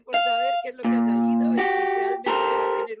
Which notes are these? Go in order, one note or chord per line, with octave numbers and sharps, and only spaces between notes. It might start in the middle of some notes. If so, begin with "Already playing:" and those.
F5
A#2
F#4 G4
G4 A4 A#4 C5